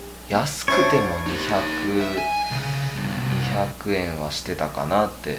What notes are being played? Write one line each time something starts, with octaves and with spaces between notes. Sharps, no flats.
C#4 D4 E4 C5 C#5
D#4 G4
E5
G#5
C2 C#3
G2 B2
C2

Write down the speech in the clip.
安くても 200200円はしてたかなって。